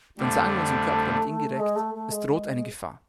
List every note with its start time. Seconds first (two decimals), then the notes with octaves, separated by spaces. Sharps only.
0.17 F2 D3 G3 A3
0.53 A3
1.59 G#3
1.76 A3
1.95 A3
2.11 G#3
2.29 G#3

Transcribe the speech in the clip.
dann sagen wir unserem Körper damit indirekt, es droht eine Gefahr.